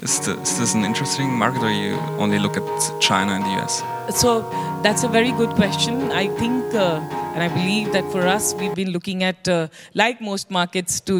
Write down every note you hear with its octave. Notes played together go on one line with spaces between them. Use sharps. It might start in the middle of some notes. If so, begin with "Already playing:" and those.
F#2 D3 F#3
F#2 D3 F#3
F#2 D3 F#3
F#2 D3 F#3
D#3 G#3 D#4
D#3 G#3 D#4
D#3 G#3 D#4
D#3 G#3 D#4
B2 A#3 D#4
B2 A#3 D#4
B2 A#3 D#4
B2 A#3 D#4
F#2 D#3 A#3
F#2 D#3 A#3
F#2 D#3 A#3
F#2 D#3 A#3
F2 D3 G#3 D#4 G#4
F2 D3 G#3 D#4 G#4
F2 D3 G#3 D#4 G#4
F2 D3 G#3 D#4 G#4
F2 D3 G#3
F2 D3 G#3
F2 D3 G#3
D3 G#3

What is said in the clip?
Is, the, is, this an interesting market, or you only look at China and the US? So that's a very good question. I think, uh, and I believe that for us, we've been looking at, uh, like most markets, to